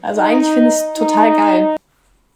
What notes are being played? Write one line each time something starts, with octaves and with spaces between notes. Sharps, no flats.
D#4
D#4